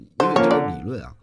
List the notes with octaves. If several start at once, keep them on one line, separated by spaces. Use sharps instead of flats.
D3 C5
F3 A#3 C#4 C#5
D3 D5